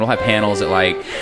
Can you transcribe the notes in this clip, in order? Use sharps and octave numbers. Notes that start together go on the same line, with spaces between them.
C5
G4